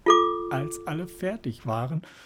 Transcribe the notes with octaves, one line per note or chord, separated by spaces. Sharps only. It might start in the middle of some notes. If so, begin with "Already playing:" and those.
F4 A4 D6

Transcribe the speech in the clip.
Als alle fertig waren,